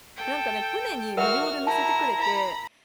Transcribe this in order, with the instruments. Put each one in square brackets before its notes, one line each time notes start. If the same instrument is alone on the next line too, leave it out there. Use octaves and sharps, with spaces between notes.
[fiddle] A4 G5
[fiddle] F#4 F6 [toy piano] A#4 E5 F#5
[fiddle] E4 A#5 [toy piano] A5
[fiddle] A#5 B5